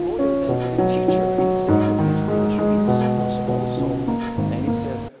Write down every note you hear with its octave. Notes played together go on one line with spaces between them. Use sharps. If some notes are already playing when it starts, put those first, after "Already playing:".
Already playing: D#3 F4
C#4
B2
F#3
F#3
F#3
G#2
D#3
G#3
G#3
B2
B2
B2
C#2
A#3
G#1
A#3